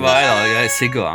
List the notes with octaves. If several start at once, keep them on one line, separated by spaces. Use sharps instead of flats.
F#4
G#5
C#5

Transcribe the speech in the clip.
Ouais, alors, ouais, Sega.